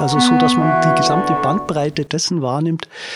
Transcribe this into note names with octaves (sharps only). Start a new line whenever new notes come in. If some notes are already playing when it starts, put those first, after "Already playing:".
Already playing: B4 F#5 A#5 C#6
B3
E3 F#4 B4 F#5 C#6
D3